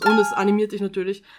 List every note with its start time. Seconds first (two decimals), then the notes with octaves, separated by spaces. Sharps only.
0.02 F6
0.06 A5
0.10 G#5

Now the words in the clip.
Und es animiert dich natürlich,